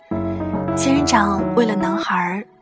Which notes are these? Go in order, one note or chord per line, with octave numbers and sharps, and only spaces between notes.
F#1 E4
D#4
F#2 C#3
E4
E2
D#3 F#3
E4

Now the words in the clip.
仙人掌为了男孩